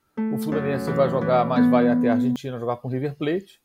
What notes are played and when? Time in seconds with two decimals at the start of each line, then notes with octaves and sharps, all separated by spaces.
0.17 A3
0.52 F#2
0.87 E3
1.21 E3
1.56 B3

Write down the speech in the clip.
O Fluminense vai jogar, mas vai até a Argentina jogar com o River Plate.